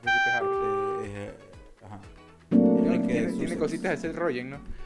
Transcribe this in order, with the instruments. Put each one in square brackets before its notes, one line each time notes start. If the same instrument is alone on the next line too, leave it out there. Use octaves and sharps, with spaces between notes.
[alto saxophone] G5
G4
[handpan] F#3 A3 A#3 C4 D4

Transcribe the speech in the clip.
príncipe Harry. Eh, es, ajá. Tiene, tiene- de tiene cositas de Seth Rogen, ¿no?